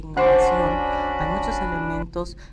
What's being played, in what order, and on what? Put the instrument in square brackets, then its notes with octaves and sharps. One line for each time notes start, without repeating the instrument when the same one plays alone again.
[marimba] D2 C5 C6 [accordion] C#4 F#4 B5 [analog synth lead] D4